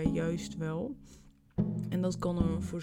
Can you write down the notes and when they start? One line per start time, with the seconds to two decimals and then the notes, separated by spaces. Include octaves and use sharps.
0.05 D2 G#3 C#4
1.58 A#2 E3 G#3 A3
2.40 F2 F3 G3